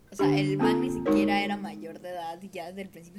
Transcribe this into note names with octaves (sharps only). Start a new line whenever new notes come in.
D3 D4 G4
A#3 C4 F4 A4 A#5
G#3 D#4 F#4 A#4 C#5